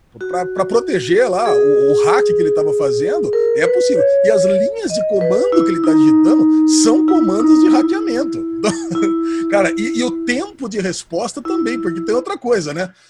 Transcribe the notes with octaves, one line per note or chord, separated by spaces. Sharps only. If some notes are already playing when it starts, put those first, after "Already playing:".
F#4
G#4
A#4
B4
C#5
D#5
B4
E4
D#4
E4
D#4
E4
E4
E4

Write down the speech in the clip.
para proteger lá o, o, hack que ele estava fazendo, é possível. E as linhas de comando que ele está digitando são comandos de hackeamento. Cara, e, e, o tempo de resposta também, porque tem outra coisa, né?